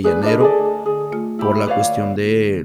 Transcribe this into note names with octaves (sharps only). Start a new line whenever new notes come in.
G#4 B4 D5
D4 F4 B4 D#5
G#4 A4 D5
G#4
E4 G4 B5
B4 C#5 D5 F5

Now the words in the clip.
y enero, por la cuestión de